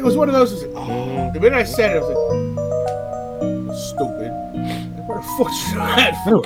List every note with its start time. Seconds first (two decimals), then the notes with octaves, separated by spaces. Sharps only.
0.05 A#2 F#3 B3 D4 B4
0.90 F#5
1.17 G#1 F#2 F3 F5
1.74 D#5
1.87 D5
2.01 B4
2.15 A#4
2.29 G#2 D#3 A#3 B4
2.57 D5
2.71 D#5
2.86 F#5
3.13 D#5
3.41 A#2 F#3 B3 D#4 D5
3.69 D#5
3.97 F5
4.54 A#2 F3 B3 D#4
5.10 A#5
5.28 B5
5.46 A#5
5.66 F2 F3 G#3 A#5
5.80 G#5
5.93 F#5
6.07 G#5